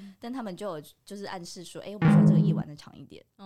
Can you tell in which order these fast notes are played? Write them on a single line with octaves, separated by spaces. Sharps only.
E3 D#3 G#3